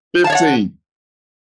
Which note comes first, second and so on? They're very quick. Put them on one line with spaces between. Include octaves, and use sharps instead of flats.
A5 F5 C#5 D5 F#5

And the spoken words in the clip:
15.